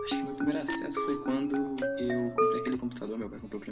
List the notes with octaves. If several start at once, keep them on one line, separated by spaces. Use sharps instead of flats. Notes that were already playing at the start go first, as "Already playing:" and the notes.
Already playing: G#4
C#4
C#4
E4
G#4
C#4
C#4
C#5
E5
A4